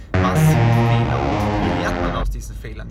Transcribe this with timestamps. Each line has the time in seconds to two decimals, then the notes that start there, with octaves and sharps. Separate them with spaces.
0.14 F#2
0.35 D#3
0.53 A#2
1.04 C#2
1.32 G#2
1.62 F2